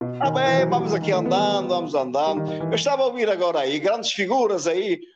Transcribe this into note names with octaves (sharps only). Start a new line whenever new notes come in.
B2
D#3
E3
F#3
G3
F#3
E3
D#3
A3
B3
G3
G3
D#3
D#3
E3